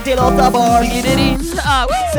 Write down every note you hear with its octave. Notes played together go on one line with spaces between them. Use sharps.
E3 G3 F5 D6
F#3 B3 F5
C3 E3 G3 C#4